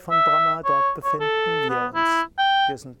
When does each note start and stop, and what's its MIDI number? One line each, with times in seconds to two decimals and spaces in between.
0.11 0.53 76
0.65 0.91 73
1.04 1.14 73
1.20 1.68 69
1.69 1.86 59
1.95 2.22 64
2.38 2.68 79